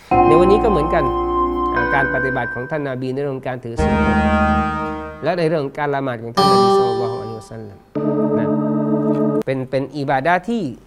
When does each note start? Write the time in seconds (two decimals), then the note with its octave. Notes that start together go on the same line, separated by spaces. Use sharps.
0.11 A#1 C4 F#5 C6
1.76 B4 G6
3.79 D#2 D#3 G#3 A3
6.37 G3
7.95 D3 A3 D#4